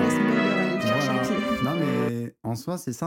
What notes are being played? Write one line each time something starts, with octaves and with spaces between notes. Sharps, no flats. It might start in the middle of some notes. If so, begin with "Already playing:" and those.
Already playing: D#3 F#3 B3
E5
G3 C4 D#5
D5
D3 F#3